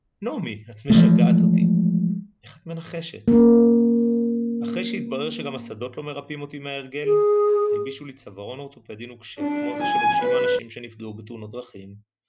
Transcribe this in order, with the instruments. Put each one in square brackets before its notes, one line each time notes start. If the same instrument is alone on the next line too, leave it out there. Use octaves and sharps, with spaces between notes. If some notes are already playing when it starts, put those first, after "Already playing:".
[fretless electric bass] E3 F3 G#3 A3
[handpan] A#3 C#4
[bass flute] G#4
[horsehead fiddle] D4
G#5
B4